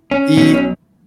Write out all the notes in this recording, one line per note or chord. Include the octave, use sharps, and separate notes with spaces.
C#4
B1 B2 F#3 C#4
C#4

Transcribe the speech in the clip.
Y